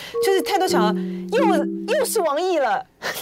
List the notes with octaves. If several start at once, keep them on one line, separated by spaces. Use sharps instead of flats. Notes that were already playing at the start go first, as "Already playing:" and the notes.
A#4 C#6
F#3 F4 G4
G3 E4 G4